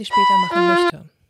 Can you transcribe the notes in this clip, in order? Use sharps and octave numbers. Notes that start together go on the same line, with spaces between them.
B5
F4